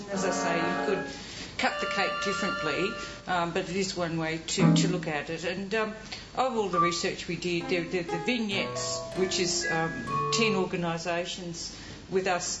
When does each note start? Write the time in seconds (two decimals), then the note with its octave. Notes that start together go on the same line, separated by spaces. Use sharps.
0.12 F#3 G3 A#3 C#4 A4 G#5 F#6
1.61 D5 F6
4.59 E3 G#3 A#3 C4 D4 D#4
6.73 D6
7.60 C4
8.08 G#4
8.51 B2
8.75 E5
9.12 G3 F4
9.61 G#6 B6
10.07 D3 C#6 D#7